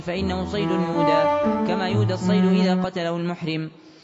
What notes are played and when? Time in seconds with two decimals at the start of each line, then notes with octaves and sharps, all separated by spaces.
0.17 E2
0.58 E3
0.96 D4
1.43 A3
1.89 A2
2.23 F#3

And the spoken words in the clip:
فإنه صيد يودى كما يودى الصيد إذا قتله المحرم.